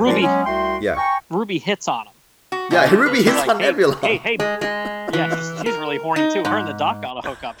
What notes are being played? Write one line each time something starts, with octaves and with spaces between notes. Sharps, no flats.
F3 G#3 C#4 F#4 A#4 D5
F#3 G#3 B3 C#4
C2 A3 F#4 G5 C6
G5 G#5 A#5 C#6
F#4
B2 F3 G3 F4 D#5 G#5
E3 F3 A3 D4
B4
A3 C4 E4 B4 D5
G#3
G#3
E3
A#4
D#4
G#2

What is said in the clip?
Ruby the- yeah, Ruby hits on him. yeah. Ruby hits like, on hey, Nebulon. Hey, hey. Yeah, she's, she's really horny too. Her and the doc got a hookup.